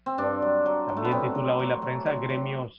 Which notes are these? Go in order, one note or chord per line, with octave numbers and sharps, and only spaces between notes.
C4
G2 D4
F#3
F#3
F#3
A3
B3
F#3 C4
F#3
F#3
F#3
F#3
F#3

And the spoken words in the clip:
También titula hoy La Prensa, gremios